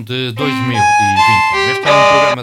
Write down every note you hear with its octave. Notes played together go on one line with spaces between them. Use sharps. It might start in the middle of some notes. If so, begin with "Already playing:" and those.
C4
G#5
A5 C6
G4
G#3 D5